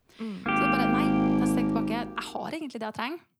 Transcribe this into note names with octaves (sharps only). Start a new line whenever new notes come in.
G#1 A#3 G4